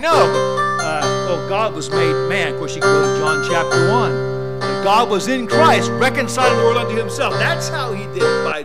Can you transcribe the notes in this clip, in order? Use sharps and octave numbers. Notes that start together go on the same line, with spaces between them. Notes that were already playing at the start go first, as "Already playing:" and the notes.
C3 G3 A#4
C5
D5
F5
C3 G3 G5
C3 G3
C3 G3 F5
G5
F5
C5
C3 G3 F5
C3 G3
A#2 G3 D5
A#2 G3 C5
C3 G3
C3 G3 A#4